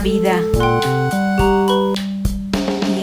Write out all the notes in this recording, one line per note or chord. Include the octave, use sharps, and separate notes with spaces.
A4
F#5 G5 C6
G4 A#5 C#6
B4 B5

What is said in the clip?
vida. Y